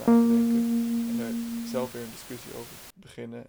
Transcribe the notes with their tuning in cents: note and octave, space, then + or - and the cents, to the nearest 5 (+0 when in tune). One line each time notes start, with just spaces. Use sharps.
A#3 +0